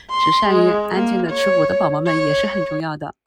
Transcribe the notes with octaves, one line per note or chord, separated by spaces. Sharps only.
C6
G#3
A#3
C#5
C#5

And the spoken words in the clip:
只善于安静的持股的宝宝们也是很重要的。